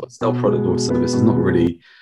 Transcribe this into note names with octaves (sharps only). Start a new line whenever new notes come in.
B2
G#3
B2
B3
B2
G#3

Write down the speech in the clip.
got a stale product or service is not really,